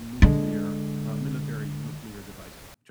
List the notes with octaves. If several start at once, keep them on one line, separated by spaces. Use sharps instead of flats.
D3 G#3